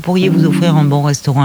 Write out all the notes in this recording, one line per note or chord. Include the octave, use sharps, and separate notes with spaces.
D#3 F#3 C#4 E4